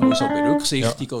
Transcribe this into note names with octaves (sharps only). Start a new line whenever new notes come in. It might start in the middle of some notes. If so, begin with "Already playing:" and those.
C4
E5
C#4
D4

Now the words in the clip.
muss auch berücksichtigen ja.